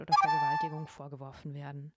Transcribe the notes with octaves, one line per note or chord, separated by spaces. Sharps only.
G#5
D6
G5
A5